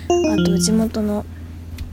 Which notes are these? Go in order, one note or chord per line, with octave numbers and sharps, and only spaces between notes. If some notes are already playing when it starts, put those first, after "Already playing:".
F4
D#4
F3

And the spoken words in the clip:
あと地元の